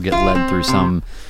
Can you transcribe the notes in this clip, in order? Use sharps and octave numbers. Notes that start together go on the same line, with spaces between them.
F4
C4
C3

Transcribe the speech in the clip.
get led through some